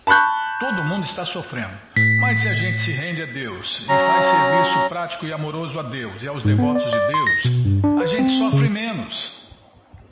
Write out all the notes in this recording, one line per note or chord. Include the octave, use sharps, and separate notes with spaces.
A5 B5 C#6 F#6 G6
A2 B6
F#3 C#4 A#5
G#2
B3
D5
D5
C6
A#6
B2
G2
D4
B4
C4
C#3